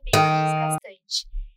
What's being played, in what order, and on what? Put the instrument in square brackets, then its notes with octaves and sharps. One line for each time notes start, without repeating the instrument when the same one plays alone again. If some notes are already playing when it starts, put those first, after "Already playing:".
[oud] D#3